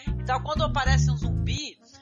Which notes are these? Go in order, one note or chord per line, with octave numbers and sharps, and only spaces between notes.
B1
D1 B2
D2
A1 E2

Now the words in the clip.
Então, quando aparece um zumbi